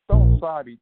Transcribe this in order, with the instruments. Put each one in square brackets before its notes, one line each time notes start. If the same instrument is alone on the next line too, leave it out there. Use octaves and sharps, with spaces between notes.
[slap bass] A#1